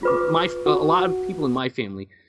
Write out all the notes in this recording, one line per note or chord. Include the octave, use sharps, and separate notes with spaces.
F4 B4 D6
F#4